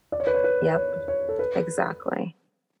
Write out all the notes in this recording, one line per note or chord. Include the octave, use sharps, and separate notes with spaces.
D5
C#5
B4
C#5
B4
C#5
C#5
A4
B4